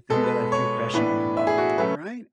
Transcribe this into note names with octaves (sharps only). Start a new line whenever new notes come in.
B2 G#3 B3 A4
B4
C#5
A2 E3 B3 D4 B4
E5
G#4
F#4
F#3 A3 C#4 B4